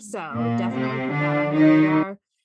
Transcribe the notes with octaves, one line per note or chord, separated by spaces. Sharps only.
A#2 A#3
C3 C4
D3 D4
D#3 D#4